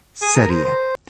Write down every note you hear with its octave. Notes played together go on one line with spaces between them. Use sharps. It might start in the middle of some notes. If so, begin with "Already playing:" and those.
G#4
A#4
C5
C5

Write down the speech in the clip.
Sirië.